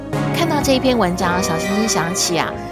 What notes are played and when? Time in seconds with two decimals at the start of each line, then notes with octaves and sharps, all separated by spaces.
0.13 A#2 D3 F#3 G#3 C#4 F#5
1.20 F#2 B3 G4 D#5 D6
1.64 G3 B6
2.25 G#3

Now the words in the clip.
看到这一篇文章，小星星想起啊，